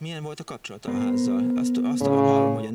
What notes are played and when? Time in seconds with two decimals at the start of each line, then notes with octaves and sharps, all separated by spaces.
0.88 B3 A#4 C5
2.01 A2 C#3